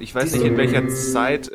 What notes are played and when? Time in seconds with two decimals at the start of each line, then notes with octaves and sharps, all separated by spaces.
0.34 B2
0.45 A#2
0.56 B2
0.67 C3